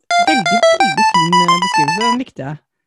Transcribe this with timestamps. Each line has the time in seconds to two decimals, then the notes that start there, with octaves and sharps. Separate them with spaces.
0.11 F5
0.27 G5
0.46 F5
0.63 E5
0.80 G5
0.98 A5
1.14 B5
1.32 B5
1.48 C6
1.62 B5
1.74 A5
1.87 A5
2.01 B5